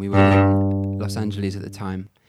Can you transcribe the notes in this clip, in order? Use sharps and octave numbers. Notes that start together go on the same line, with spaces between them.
G2